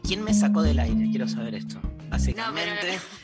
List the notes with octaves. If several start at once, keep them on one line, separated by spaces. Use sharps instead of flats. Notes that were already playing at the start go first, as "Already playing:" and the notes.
F#3 D4
G#3
D#2
D#3 A3
D#3
C2